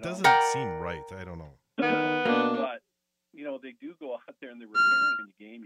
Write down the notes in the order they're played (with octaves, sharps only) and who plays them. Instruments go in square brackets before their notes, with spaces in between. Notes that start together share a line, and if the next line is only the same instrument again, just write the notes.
[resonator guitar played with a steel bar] A#4 D5 F#5 G5
[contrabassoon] D#3 [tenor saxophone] B3
[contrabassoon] B2 [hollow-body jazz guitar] A#3 [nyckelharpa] D4
[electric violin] F6